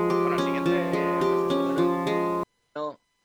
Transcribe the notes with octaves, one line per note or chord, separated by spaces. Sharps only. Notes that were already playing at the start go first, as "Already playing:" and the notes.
Already playing: F3 G#3
G4
C#4
F3
G#3
G4
C#4
F3
G#3